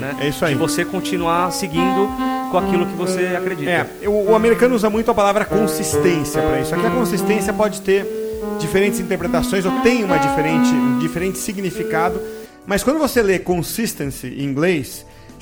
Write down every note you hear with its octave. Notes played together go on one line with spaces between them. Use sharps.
C4
D4
D4
C#4
C4
C4
G3
F#3
F3
D#3
D3
D#3
F3
G3
A3
G#3
A#3
B3
C4
C#4
B3
A3